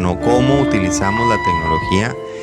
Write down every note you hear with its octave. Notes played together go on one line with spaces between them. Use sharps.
D4
B5